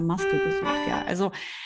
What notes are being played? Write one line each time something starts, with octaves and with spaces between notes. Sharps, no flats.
G4
D4 B5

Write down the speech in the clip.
Maske gesucht. Ja, also